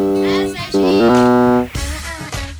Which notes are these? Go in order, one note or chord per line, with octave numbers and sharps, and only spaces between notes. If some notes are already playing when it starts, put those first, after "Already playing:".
Already playing: G2
G2
F#2
G2
A#2
B2